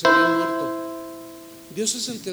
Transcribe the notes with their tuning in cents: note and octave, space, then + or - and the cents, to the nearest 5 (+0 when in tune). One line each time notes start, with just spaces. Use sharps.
E4 +0 C5 -15